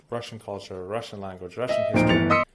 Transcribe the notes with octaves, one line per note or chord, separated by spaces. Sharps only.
D#5 E5
D1 A#2 F3 D#4 C5 D7
G1 E3 A6 C#7 F7
D#5 C6 D#6 E6 B6 C#7